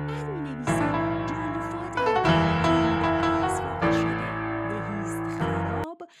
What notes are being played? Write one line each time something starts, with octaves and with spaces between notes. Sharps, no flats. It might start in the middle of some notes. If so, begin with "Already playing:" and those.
Already playing: D2 D3
B1 A2 E3 E4
D4
E4
B4
A4
F#4
F#1 E2 E3 E4
E4
E4
E4
F#4
A1 A2 E3 D5
F#1 F#2 E3